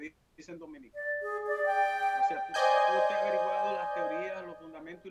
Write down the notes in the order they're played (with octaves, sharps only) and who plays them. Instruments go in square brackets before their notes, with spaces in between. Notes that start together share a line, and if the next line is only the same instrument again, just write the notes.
[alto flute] D5
G#4
D5
G5
[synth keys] C5 D5 D#5 G#5 G6